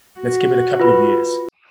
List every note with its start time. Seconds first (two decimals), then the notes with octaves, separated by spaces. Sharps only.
0.20 F#4
0.80 F4 B4 B5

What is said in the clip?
Let's give it a couple of years.